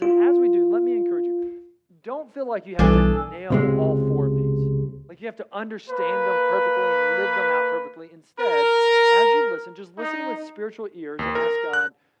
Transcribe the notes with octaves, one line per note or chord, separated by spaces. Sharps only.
F4
B1 E3 G3 D4 G#4 A4
C#2 C3 G#3
A#3 B4
A#4
D#4
D#2
A#4
F#6